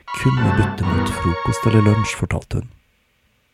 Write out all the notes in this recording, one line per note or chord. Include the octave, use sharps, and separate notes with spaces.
B5 C#6 F6
G2 C3 A3 F#4 A5
E2 G2 B3 A#4 C#6 F6
A#4 C#5 C#6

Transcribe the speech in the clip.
kun i bytte mot frokost eller lunsj, fortalte hun.